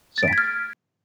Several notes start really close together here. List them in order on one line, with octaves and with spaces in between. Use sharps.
A6 D7 B6 G#6 F6